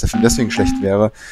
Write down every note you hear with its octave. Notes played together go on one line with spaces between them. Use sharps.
A#3
C4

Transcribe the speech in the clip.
der Film deswegen schlecht wäre.